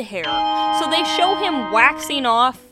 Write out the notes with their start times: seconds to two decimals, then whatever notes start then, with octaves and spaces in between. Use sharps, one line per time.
0.25 D#4 G#5 C6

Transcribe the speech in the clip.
hair? So they show him waxing off